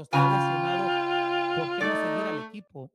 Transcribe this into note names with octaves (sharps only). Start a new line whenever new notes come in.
C#3 F4 B4 G#5
G5
A3 D#4 D5